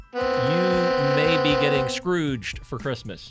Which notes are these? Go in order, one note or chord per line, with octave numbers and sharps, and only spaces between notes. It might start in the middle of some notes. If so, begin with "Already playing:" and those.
B3 C4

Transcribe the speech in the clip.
you may be getting Scrooged for Christmas.